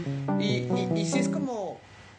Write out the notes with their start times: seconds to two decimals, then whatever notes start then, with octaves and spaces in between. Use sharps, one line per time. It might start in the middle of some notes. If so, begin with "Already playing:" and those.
0.06 C#3
0.28 G3 D4 G4
0.49 B2
0.70 F#3 B3
0.91 E3
1.13 G3 C#4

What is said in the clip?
y, y, y sí es como,